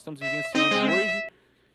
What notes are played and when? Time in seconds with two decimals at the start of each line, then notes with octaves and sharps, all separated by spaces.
0.22 E5
0.55 C4 D#4 D#5
0.71 G#3 C4
0.89 E5